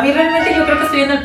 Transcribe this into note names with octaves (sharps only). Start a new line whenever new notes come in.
A#5
A#5
F#5
F#5
D#5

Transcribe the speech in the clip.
mí realmente yo creo que estoy en el